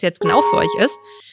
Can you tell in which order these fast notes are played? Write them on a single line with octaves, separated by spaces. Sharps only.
G#4 C#6 A#5